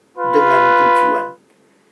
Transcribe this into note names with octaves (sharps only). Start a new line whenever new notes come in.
F4 B4